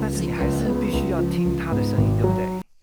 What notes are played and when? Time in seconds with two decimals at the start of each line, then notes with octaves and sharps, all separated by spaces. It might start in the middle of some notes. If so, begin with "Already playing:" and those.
Already playing: C#2
0.13 F3
0.40 C#2
0.66 C#3 B3
0.93 C#2
1.19 F3
1.45 C#2
1.71 G#2 B3
1.98 G#1
2.24 F#3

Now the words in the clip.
但是你还是必须要听他的声音，对不对？